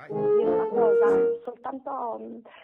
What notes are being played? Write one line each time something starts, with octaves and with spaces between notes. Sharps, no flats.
C3 D#3 G#3 G#4
F3 A3 D4 A4
E3 G#3 B3 A#4
A2 F#3 A3 C#4